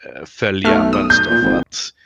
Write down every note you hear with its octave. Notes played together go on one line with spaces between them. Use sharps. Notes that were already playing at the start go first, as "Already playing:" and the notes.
B1 A3 F6
D#6
G6
A#2
G#1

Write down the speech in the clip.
följa mönster för att